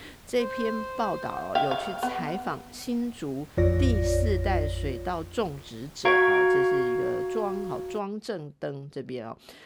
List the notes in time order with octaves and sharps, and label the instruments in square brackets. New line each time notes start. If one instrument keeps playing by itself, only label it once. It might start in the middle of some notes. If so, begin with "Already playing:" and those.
[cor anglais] C5
[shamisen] E5 F5 G5
F5
B3
[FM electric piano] A1 F2 F4 C#5 D5 A#6
[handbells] F#4 F5 A#5 C#6 G#6 D7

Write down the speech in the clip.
这篇报道有去采访新竹。第四代水稻种植者，哦，这是一个庄，好庄正登这边哦，